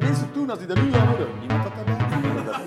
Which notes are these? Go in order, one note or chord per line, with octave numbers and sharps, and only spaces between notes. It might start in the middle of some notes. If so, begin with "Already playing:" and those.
B2 D3
A2 C#3
G#2 B2
A2
A2
G#2 B2
B2 D3
A2 C#3